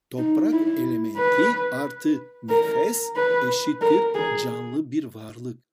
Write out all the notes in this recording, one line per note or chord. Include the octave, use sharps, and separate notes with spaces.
D#4
E4
B4
A#4
B4
A#4
G#4